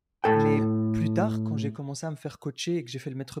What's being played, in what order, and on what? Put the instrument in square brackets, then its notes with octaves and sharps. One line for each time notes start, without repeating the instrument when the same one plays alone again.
[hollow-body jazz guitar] A2 A4 G5